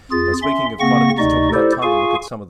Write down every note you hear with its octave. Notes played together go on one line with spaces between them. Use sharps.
F2 F4 G#4 A6
C#4 E5 C6
C#3 A#3 C4 F#5 C#6 A#6
D2 C3 D#4 D5 D#5 C#6
E4 G4 A4 C5 D5
F4 G#4 F5 G#5 C#6